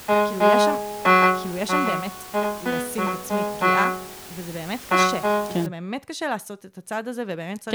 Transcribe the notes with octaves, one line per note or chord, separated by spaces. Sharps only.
G#3
G#3
F#3
F#3
G#3
B3
F#3
G#3
F#3
F#3
G#3